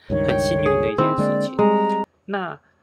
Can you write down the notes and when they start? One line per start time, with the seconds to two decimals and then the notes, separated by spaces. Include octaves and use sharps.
0.10 C#2 G2 D#3 C#5
0.29 G5
0.66 G#4
0.98 D#3 C4 E4
1.18 D3 G#3 A#3 D5
1.59 G3 G#3 A#5